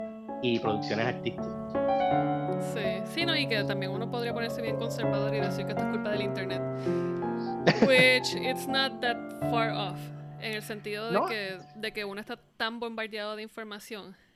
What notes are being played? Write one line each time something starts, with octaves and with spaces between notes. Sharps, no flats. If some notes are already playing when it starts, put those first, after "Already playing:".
Already playing: A3 E5
C#4 G#5
D3 G5
F#3
A3
C#4
G5
F#5
D3 F5
F#3
A3 E5
C#3
C#3
F#3
A3 D#5
C#5
C#3 C5
D5
C#3 E5
F#3 F5
A#3 F5
C3
C3
F3
A#3 G#5
G5
C3
G#5
C3 A5
G#5
F3
G5
A3 G5
D4 F5
D3 E5